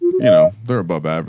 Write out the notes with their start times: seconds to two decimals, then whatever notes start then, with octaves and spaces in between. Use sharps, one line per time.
0.02 F4
0.12 F#4
0.23 D#5